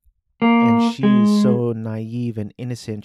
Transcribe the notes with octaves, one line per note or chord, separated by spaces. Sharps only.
A#3
G#3